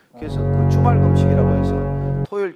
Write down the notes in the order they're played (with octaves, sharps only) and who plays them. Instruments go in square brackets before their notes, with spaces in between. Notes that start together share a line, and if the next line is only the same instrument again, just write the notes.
[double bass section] F#1 C#3